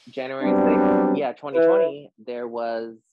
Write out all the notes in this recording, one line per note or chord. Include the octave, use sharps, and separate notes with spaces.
F#3 G3 B3 C4 D4
E4 B4